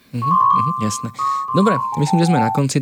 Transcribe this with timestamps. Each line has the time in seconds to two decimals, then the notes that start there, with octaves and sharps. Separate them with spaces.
0.22 C#6
0.31 C6 D6
0.40 B5 C#6
0.50 C6 D6
1.19 C#6 D#6
1.48 C6 D6
1.62 B5 C#6
1.77 A#5 C6
1.92 G#5 A#5
2.07 G5 A5
2.26 F#5 G#5
2.35 G5 A5